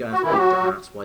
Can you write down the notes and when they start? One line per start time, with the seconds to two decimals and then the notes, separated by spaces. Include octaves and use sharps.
0.12 F#4
0.22 F#2 D#3 E3 E4
0.32 G4
0.37 F#3 F#4